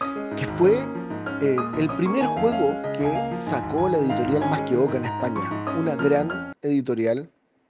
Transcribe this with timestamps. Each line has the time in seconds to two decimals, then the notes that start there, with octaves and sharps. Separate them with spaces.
0.01 C#4 D#6
0.16 G#3
0.31 G#2
0.47 G#1
0.64 C#4
0.79 A#3
0.95 F3
1.10 G#2
1.26 C#4 F6
1.42 G#3
1.57 A#2 D#6
1.73 A#1
1.89 C#4 D#6
2.05 A#3 C#6
2.20 D#3 G#5
2.36 F2 F5
2.52 C#4 F5
2.68 G#3
2.84 C#3 D#5
3.00 C#2 G#5
3.15 A#3 F5
3.31 F3
3.47 G#2 G#5
3.63 G#1
3.78 G#1 G#5
3.94 D#3
4.09 G#2 F5
4.25 G#1
4.41 C#4 G#5
4.57 G#3
4.72 D#3
4.88 G#2
5.04 G#2 A#5
5.20 C#4
5.35 F3 C#6
5.51 G#2
5.67 C#4 D#6
5.83 A#3
5.99 F3 F6
6.15 F2
6.30 C#4 F6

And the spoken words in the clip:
que fue eh, el primer juego que sacó la editorial Más que Oca en España, una gran editorial